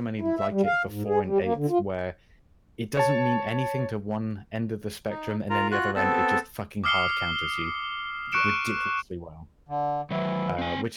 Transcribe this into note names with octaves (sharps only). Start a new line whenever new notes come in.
E4
E5
G3
F5
G#2
G#4
G3
A#3
D3
F4
C#5 A5
D#4
F4 A#4 A#5
F4 F#4 F#6
B3 C4 A4 A5
D6 D#6 F6 C7 C#7 G7
C#6 F#6 C#7 D7 E7
D3
D#3 E3 F#3 E4
C4 G#5